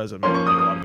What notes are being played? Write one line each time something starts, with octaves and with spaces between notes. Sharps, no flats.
F3 A#3 C#4 C6
C#6
D#6
D#6